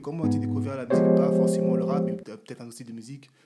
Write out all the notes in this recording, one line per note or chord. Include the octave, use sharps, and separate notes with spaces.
G#2 B3
F3 G#3 B3 G4 C5 C#5